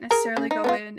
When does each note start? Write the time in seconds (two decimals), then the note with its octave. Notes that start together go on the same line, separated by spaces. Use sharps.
0.11 G#4 A#4 A#5
0.37 C#3
0.51 D#4
0.64 B3 D#4 F4